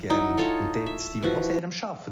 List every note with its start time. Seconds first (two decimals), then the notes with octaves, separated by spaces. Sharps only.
0.10 F#3 D#4 E4
0.37 D#4 F4 A4 C#5
0.86 E5
1.23 E3 F3 F#4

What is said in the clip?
Ähm, und dort sind wir auch sehr am Arbeiten.